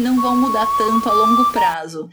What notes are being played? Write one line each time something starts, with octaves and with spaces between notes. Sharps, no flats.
C#6
D6
A#5